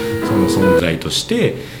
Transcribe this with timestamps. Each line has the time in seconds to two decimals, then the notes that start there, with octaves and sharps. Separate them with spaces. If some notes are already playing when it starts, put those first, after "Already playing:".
Already playing: A2 A#4
0.21 E3 G#3 B3 E4
0.62 A2 B4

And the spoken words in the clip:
その存在として